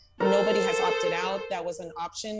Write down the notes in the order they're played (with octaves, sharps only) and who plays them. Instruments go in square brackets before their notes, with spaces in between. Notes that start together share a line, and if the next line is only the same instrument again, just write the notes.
[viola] A4 C5 [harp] A#4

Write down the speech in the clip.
nobody has opted out that was an option.